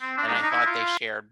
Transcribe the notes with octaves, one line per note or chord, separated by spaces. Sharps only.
C4
D4
D#4
D4
D#4
E4
F4